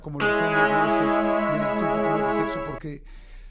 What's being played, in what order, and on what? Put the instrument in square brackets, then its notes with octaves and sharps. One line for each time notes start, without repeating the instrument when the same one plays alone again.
[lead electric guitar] G#3 [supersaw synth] E4 C#5 E5